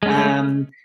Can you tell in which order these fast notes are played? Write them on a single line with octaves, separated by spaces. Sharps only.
G#3 C#4 A3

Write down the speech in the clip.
Um,